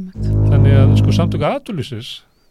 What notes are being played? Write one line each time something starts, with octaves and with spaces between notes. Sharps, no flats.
G#1